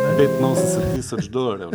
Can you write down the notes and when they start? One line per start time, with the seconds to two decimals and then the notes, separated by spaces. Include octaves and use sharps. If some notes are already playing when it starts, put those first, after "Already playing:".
Already playing: G#3 C5
0.09 C3
0.26 E3
0.41 E3
0.57 F#3 C#5